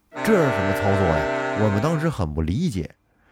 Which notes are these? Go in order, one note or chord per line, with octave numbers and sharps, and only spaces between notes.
C3 D4 A#4 E5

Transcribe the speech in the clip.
这是什么操作呀？我们当时很不理解。